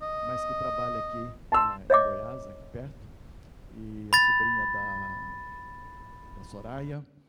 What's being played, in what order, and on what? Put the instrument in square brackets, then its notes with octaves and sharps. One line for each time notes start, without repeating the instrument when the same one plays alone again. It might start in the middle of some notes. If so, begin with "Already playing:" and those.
[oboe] D#5
[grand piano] A5 C6 E6
[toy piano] C#5 D#5 E5 D6
[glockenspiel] B5 A6